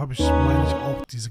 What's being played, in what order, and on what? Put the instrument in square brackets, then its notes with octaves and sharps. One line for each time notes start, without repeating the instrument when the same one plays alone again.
[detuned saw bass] D#2 [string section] C#4 [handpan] D#4 B4